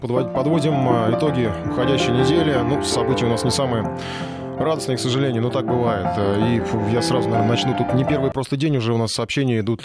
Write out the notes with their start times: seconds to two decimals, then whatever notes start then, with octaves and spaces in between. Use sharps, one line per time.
0.16 F3 D5
0.34 G2 E5
0.53 F3 E5
0.71 G2 F5
0.86 F3 F5
0.99 F5
1.08 F3 D5
1.27 E2
1.45 E2
1.64 D3
1.82 E2 C5
2.00 G3 F4
2.18 E2 G4
2.37 G2 F4
2.55 G2 F4
2.74 G2 G4
2.92 G3 A4
3.10 G2 B4
3.29 G2 C5
3.47 F2
3.66 C3
3.84 F2
4.02 C3
4.21 F2
4.39 C3
4.58 A2 F5
4.76 G3
4.94 A2
5.13 A2
5.31 G3
5.50 A2
5.68 F2 F5
5.86 F2 F5
6.05 F2 F5
6.24 G3
6.42 F2
6.60 G3
6.79 E3
6.97 E3
7.15 G3
7.34 G2 F5
7.47 F5
7.52 G2
7.61 G5
7.71 G2 F5
7.89 E2 D5
8.07 E2 E5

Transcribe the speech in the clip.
Подводим э, итоги уходящей недели. Ну, события у нас не самые радостные, к сожалению, но так бывает. Э, и я сразу, наверное, начну. Тут не первый просто день уже у нас сообщения идут.